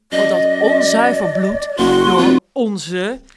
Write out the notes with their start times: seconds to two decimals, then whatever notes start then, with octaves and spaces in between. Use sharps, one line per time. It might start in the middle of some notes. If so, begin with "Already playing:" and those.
0.12 F#2 D5 D#5
1.78 F#1 F#4 C6
2.18 F1 F4